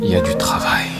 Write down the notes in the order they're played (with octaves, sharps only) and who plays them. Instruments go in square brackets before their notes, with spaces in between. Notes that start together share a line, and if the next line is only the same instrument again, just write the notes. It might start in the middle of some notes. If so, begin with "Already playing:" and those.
Already playing: [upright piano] A#4
[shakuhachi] C5
C#5
[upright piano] C5 [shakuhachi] D#5
[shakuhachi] D#5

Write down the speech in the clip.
il y a du travail.